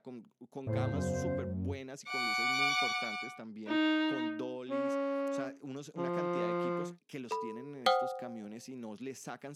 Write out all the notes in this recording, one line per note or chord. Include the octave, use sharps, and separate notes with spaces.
E2 A2 C#3 C5
F#2
F#5 D6
D#4
C#4
F3
A4 B5
C5 F#5 G5 D#6 F6